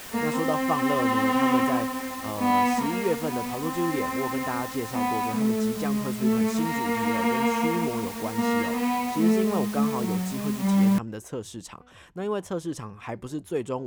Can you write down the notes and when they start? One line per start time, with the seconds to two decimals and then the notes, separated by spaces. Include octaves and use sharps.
0.12 A#3
0.41 C4
2.39 B3
2.82 A#3
3.24 B3
3.66 C4
4.94 B3
5.37 A3
5.79 G#3
6.22 A3
6.64 A#3
8.34 A#3
8.77 B3
9.19 A3
9.48 G#3
9.75 A3
10.04 F#3
10.33 G#3
10.61 G3